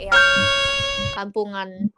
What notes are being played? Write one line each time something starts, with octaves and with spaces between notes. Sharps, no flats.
C#5 F6 G6